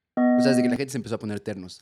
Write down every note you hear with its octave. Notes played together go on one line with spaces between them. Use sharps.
B3 D#5